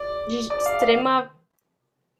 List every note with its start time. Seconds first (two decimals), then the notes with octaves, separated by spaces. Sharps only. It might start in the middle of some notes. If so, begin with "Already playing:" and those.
Already playing: D5
0.50 D5
0.66 F5
0.82 F5